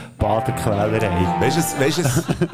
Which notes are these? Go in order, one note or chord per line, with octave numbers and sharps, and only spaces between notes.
C3 E5 G5
E2
F3 D5 F5
E2 F5 A5
F5 A5
A#2 G5 A#5
D4